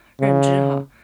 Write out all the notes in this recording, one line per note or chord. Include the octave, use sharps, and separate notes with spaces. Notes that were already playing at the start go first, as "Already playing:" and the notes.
C#3